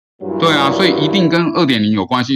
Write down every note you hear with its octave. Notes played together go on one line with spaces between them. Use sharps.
G2 A#2 F#3 E4